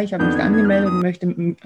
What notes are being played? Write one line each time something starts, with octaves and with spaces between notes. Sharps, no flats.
F2 D#3 B3 D4 G6
G#6
G#6
F6
G6
D#6